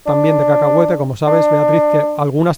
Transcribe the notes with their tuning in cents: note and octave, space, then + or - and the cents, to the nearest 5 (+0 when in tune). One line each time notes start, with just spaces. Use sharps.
D4 +10
D4 +25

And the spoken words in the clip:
también de cacahuete, como sabes, Beatriz, que algunas